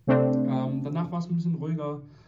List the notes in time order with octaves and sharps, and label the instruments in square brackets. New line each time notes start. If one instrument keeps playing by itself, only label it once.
[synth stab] C3 A3 C4 D4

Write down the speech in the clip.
Ähm, danach war es ein bisschen ruhiger.